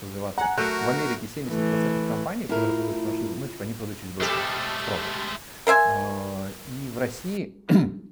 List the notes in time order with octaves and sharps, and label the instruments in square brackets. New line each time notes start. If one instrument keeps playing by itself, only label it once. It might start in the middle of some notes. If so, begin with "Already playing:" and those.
[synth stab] F#5 [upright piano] G#5 A#5
[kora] F#3 A3 [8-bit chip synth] F#4 A#4 [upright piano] F#6 G6
[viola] E3 A3
[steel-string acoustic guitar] A2 A#4 [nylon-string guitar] E4 F4
[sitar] B2 G4 A4 [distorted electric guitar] G#3 A3
[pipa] A#4 C5 E5 G#5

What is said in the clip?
развиваться. В Америке 70% компаний, которые продают франшизы, ну, типа, они продают через брокеров, строго. Э, и в России,